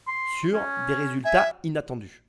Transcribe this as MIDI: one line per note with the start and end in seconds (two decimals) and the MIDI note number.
0.08 0.39 84
0.54 1.15 61
1.25 1.48 76
1.25 1.43 80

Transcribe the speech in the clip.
sur des résultats inattendus.